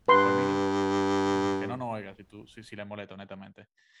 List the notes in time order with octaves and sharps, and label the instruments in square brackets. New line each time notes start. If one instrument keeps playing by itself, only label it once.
[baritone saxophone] G2 [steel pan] B4 C6